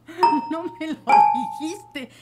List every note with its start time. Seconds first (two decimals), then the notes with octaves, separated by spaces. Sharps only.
0.23 A#5
1.09 G#5 A5